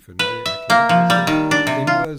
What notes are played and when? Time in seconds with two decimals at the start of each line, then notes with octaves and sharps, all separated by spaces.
0.19 B4
0.46 E5
0.70 A#3
0.89 F3
1.10 G3
1.27 D#3
1.51 D4
1.67 C3
1.87 F4